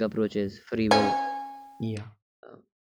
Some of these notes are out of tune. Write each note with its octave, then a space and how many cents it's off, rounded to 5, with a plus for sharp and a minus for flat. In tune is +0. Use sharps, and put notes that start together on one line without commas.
C#4 -20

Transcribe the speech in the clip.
approaches free will. Yeah